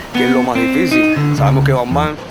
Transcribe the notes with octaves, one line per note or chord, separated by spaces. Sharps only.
B3
C4
D#4
D3
C#2
E2